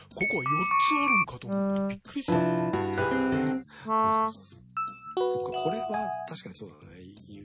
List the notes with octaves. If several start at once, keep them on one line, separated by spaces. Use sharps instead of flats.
C#7
D6
C#6
D7
G3
C3 F3 D4 E4 B4 A5
G2 F#4
C2 E4 G4 G#4 B4 F#6
C4
D3 D#3 A4
A3
E6
F#4 B4
E5 F#5 D#6
G#5